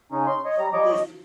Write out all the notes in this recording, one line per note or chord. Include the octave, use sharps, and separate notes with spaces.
C#3 C#4 D#4
C6
C#5 D#5
G3 A#5
F3 G3 C#5 D#5 D6
D#5